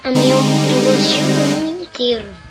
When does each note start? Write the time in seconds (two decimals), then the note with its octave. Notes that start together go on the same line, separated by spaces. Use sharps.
0.14 D3 G3 G#3 C4 D#4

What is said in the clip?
A minha, eu, eu vou assistir o mundo inteiro.